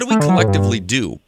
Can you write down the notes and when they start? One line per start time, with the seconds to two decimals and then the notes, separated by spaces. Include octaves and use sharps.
0.10 A3
0.20 D3
0.29 F#3
0.38 A2
0.48 G2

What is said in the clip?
do we collectively do